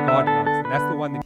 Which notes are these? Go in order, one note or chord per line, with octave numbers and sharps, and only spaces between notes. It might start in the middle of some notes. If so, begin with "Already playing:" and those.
Already playing: D3 B3
E5
A4
A4
B4